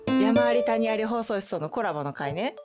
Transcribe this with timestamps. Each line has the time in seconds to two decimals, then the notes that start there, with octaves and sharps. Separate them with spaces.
0.07 C4
0.36 D5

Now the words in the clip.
山あり谷あり放送室とのコラボの回ね。